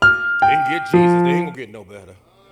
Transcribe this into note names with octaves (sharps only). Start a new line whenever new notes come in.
F6
G5
F3